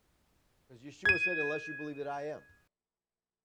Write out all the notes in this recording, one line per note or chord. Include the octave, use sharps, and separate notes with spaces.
G#6 D#7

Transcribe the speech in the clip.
Because Yeshua said, unless you believe that I am,